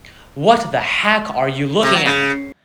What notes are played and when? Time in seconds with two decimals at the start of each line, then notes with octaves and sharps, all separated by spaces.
1.83 C3
1.94 F#3
2.06 C#3